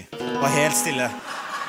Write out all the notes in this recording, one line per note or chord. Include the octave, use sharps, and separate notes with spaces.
A#3
B2
A#3
B3
G#3